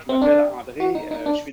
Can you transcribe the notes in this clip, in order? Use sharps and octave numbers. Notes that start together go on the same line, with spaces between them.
C4
D4
F#4
D#4
D#4
D4